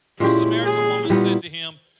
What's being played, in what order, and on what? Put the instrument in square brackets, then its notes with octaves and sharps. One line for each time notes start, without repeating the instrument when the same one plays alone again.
[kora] A#2 G#3 C#4 G4 [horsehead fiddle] E4
[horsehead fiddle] G#4
[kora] A#2 G3 B3 [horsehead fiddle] E4